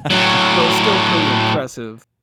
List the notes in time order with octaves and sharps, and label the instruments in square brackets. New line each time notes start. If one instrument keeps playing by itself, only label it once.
[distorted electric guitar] A2 F#3